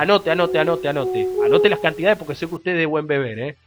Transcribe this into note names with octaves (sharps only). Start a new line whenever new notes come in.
F#4
F#4
G#4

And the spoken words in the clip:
Anote, anote, anote, anote. Anote las cantidades porque sé que usted es de buen beber, ¿eh?